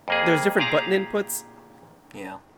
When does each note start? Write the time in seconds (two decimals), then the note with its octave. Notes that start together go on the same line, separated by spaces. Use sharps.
0.08 F2 A#3 G#4
0.59 A#2 G4 G#4 F5 A#5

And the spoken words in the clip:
there's different button inputs, yeah.